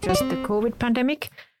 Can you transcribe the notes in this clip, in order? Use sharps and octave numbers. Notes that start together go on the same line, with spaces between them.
G#4
F#4
D5
C4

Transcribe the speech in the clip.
just the COVID pandemic.